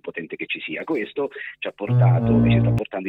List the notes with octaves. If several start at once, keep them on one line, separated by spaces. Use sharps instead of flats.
B2
A#1 A#2